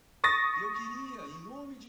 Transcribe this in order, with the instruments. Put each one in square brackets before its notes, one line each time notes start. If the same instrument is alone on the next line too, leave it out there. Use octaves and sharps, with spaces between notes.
[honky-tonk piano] C#6 D#6 A6 A#6